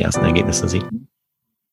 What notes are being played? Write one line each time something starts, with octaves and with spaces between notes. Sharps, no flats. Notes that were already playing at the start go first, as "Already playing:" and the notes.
C3 F3 B3 D5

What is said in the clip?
ersten Ergebnisse sieht?